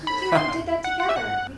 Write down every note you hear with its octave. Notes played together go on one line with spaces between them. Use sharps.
B5
B5
C6
F#5
F#5
E5
F#5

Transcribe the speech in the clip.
we did. We did that together. We